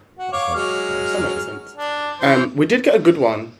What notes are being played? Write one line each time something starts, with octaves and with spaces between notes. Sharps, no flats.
F#4
C#5 F5 D6
F#3 G#3 F6
D4
E3 C5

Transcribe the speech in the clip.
That's how I, how I That makes shit. sense. Um, we did get a good one